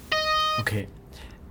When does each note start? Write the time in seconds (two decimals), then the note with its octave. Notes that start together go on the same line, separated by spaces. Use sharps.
0.12 D#5